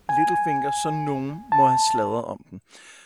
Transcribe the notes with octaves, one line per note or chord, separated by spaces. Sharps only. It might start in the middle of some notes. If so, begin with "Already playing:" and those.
G#5
A5